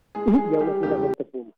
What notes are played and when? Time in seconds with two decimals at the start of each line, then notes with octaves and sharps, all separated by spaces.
0.15 G#3 G#4
0.38 G#3 G#4
0.60 G3 G4
0.83 E2 C#3 F3 G3 G#3 G4